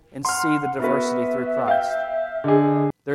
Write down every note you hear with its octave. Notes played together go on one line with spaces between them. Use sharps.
F#5 C6 F6
B3 F#4 B4 E5
F5 G5 G6
D3 G#4 D#5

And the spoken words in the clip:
and see the diversity through Christ. There